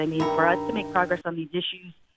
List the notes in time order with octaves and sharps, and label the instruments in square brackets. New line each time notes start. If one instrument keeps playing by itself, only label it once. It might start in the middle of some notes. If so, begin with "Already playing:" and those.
[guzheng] G2 [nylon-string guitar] D#3 [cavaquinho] E5 A#5 [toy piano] G5 B5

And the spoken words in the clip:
I mean, for us to make progress on these issues,